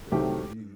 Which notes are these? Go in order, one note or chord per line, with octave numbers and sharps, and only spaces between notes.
C2 C3 D#3 F#3 A3 G4